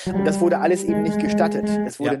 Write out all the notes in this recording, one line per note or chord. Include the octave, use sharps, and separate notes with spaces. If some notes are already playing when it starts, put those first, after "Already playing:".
F#3
G3
G#3
G#3
G#3
G#3